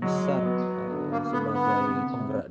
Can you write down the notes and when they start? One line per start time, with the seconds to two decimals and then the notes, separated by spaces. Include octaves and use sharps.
0.02 F#3 G#3
0.45 B3
0.90 D3
1.11 A#3
1.32 D3 B3
1.54 B3
1.75 C3
2.19 C3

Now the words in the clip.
besar uh, sebagai penggerak